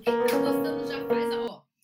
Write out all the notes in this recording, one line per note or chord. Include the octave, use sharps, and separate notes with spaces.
A#3
B3
C#4
C#4
A#3